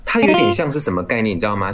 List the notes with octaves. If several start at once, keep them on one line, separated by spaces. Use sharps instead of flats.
C#4
D#4
F4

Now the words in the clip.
它有点像是什么概念，你知道吗？